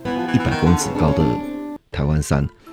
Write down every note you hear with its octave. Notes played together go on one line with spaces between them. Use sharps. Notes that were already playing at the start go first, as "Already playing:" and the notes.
E3 B3
F3
E3
E3
D#3
D3
C#3
C#3 D4
C#4
D4
C3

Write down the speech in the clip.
一百公尺高的台湾山，